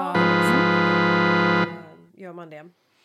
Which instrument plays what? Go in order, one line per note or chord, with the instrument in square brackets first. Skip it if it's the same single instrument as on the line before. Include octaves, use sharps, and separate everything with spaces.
[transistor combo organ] G#2 F3 B4